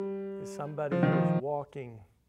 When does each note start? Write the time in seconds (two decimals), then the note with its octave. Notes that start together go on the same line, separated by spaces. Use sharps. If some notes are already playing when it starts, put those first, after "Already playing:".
Already playing: G3
0.92 F3
1.03 D#3
1.12 F3